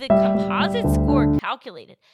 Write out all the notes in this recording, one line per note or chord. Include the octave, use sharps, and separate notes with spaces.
G3 E5
G3
G3
D2
D3